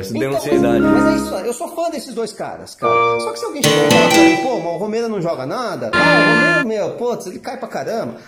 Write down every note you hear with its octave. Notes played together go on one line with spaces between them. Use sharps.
C#2 F4
D#4 F6
A#2 D6
D3 D#3
F3 B3 C4 D4
E4 G5
E3 D4 F4